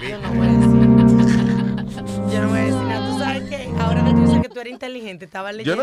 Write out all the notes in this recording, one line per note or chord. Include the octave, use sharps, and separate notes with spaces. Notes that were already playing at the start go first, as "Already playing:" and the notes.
D2 C3 G3 A#3
G#2 G3 C4
F2 D#3 A#3